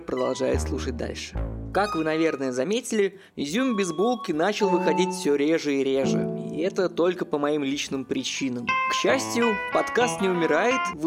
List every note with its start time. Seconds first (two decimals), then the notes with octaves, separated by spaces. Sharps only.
0.17 B5
0.54 D#2
1.35 A1
1.85 D#6
3.59 C#6
4.60 F#3 A5
6.03 E3 A3 F#4
8.69 C5
9.10 A2
9.42 B4
9.72 C#4
10.01 E3
10.19 A#3
10.34 B3
10.71 F4